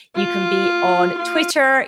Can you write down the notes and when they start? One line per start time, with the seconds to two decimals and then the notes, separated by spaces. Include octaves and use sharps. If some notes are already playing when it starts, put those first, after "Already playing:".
0.15 F4
1.17 F4